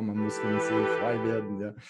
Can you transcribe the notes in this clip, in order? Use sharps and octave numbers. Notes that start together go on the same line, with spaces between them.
E3 G4 A4 B4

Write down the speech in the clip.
man muss finanziell frei werden, ja.